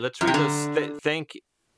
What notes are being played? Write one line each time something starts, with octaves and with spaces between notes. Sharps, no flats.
F#2
C3
D3